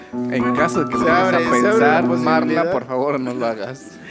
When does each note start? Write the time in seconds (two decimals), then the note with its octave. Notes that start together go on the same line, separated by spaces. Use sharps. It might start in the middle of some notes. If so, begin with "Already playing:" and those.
0.13 B2
0.40 B2 C#6
0.57 D6
0.67 B2
0.75 E6
0.92 B2 D6
1.01 C#6
1.10 D6
1.20 B2
1.46 B2 C#6
1.72 B2
1.99 B2
2.26 B2